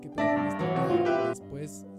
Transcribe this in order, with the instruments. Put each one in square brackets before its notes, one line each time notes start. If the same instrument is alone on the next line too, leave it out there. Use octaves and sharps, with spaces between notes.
[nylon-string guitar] D4 [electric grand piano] D5 E5 A#6
[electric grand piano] G2
[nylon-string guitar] E3 F#3
[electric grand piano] B2 C4 F#4
[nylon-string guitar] F4
[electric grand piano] G4 B4 E5